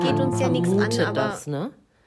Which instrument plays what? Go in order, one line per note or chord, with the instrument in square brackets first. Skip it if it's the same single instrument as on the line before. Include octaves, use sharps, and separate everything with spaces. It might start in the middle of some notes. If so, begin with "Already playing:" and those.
Already playing: [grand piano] F3
[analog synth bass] A2
A2
B2
A2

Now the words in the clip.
geht Man uns ja nichts vermutet an, das, ne?